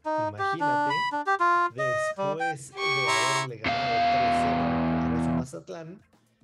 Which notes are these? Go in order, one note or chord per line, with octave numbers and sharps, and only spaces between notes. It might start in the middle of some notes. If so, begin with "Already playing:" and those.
D#4
G4
D4
B5
D4
G4
F4
D#5
G3
G5
G4 C#6
E4 A#5 C6
E2 F5